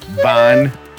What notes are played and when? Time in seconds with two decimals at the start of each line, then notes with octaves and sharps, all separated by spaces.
0.17 C#5
0.26 E5
0.35 D5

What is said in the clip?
van